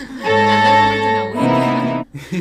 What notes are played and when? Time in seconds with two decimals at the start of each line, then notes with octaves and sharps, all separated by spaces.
0.23 G#2 A4 C#5 A#6
1.36 C3 E3 A#3 B3 D#4 E4